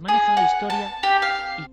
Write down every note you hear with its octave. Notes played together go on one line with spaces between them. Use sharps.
G#4
F#5
A5
G4
F5